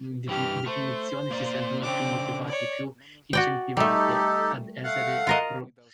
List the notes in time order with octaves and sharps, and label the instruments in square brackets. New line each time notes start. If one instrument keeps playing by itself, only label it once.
[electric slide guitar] G2 E3 [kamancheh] G4 F6
[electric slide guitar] A3 [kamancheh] C5
[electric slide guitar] A#3 D5 F5
[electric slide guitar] C#3 D4 [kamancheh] C4 D6
[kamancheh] C#5 D5
[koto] F#4 D5 G5
[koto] G3 A3 [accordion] D#4 G4 A4
[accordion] A3 F5 F#5
[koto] F4 A#4 D#5